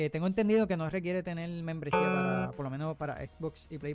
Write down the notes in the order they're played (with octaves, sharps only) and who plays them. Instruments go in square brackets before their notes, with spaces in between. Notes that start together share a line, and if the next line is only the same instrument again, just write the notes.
[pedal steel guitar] F#3 [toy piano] A4 C5 A5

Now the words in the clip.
tengo entendido que no requiere tener membresía para, por lo menos para Xbox y Play